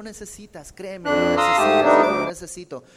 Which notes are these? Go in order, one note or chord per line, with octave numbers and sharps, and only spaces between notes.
F2 D4 F#6
F5 A#5 C6 D#6 E6
G#2 A3 G4 A5 D#6
G3 A3 B3 D4 D#4
D2 D6